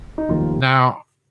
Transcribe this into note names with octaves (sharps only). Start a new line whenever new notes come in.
D#4
F1 D#2 D#3 G3 A#3 F4